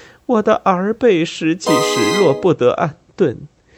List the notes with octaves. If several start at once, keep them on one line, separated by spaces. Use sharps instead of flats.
B3 D#4 G#4 C6 D#6 B6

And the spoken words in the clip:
我的儿辈时起时落，不得安顿。